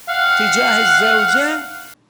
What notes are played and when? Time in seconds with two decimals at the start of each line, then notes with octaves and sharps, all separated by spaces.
0.09 F5 F#5